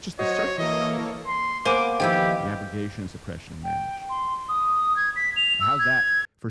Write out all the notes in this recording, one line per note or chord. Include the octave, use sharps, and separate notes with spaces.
F#3 F#4 C5 C#5 D#5
E3 A#3 A4 C#5 D#5
C6
A#3 B3 A#4 C5 G#5 D6
D#3 F3 E4 G4 G5
G5
C6
D#6
G#6
B6
F7
E6
G#6